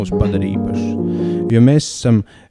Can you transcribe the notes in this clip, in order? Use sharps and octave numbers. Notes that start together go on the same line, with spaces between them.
G2 G#4
G2
A#3
A#3
F3
F3